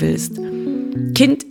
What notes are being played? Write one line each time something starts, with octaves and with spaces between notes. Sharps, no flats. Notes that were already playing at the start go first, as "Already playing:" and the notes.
A3
E3 A#3
A3
F#4
A#3
C#4
B3
B2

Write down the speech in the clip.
willst. Kind,